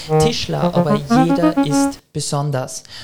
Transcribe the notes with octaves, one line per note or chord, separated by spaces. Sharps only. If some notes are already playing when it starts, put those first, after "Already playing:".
D#3
F3
F3
G#3
A#3
C4
C#4
D#4
C#4
C#4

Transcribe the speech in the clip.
Tischler, aber jeder ist besonders.